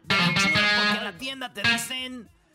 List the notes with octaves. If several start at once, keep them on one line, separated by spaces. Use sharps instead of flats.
G3
F3
G3
G#3
A#3